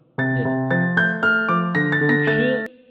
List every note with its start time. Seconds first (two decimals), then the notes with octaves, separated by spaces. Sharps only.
0.18 C3 A6
0.45 C3
0.71 F3 A6
0.97 A3 G6
1.22 A3 F6
1.49 F3 D6
1.75 D3 A#6
1.92 A6
2.01 D3
2.09 A#6
2.27 A3 A6